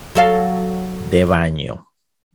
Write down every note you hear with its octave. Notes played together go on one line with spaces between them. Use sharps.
F#3 A4 F5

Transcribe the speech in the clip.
de baño.